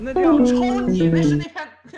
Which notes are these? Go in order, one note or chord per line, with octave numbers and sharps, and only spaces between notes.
F#4
E4
D4
B3
F#3
E3
E3
D3